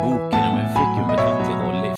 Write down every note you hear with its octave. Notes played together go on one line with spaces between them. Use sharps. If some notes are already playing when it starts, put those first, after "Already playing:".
Already playing: E3 E5 G#5
E3
A2 F#5 A5
A2
F#3 G#5 B5
B2
D#5
B2 C#5 E5
F#3
F#3